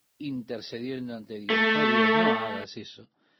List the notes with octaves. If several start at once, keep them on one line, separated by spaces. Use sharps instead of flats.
A3